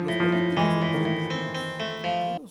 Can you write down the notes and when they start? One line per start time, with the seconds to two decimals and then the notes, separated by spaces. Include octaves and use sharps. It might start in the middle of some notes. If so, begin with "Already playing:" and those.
Already playing: F3
0.08 A2
0.20 F3
0.32 A2
0.57 E3 G#3
0.82 A2
0.94 D#3
1.05 A2
1.30 C4
1.55 C4
1.80 A3
2.04 F3